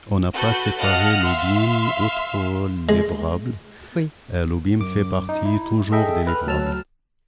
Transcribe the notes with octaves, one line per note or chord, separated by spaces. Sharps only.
F#4 A4 B4 F#6 G6
D#5 F5 F#5 A5 F6 F#6
E5 F5 C6
G#3
F#2 D6
D#4
E4
G#4 A4 D#5 E5 G5
B4 F6
D2 F#3 A5 E6 F6